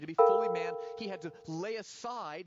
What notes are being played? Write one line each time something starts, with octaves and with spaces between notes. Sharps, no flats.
A4 A#4 F5 G5 B5 E6